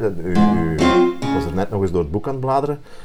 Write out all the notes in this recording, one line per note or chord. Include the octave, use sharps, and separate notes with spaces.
G#2
F#3 C4 F4
C#3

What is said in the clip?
Dat, u, u, ik was er net nog eens door het boek aan het bladeren.